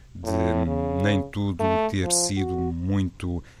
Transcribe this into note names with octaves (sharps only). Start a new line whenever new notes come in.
A2
C#3
A3
F3
F#4